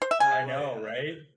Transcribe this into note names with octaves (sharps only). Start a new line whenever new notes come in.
C5
E5
G#5